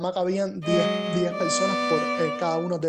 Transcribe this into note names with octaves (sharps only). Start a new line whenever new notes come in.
F#3 G#3 D#5
B3 D5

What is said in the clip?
más cabían 10, 10 personas por eh, cada uno de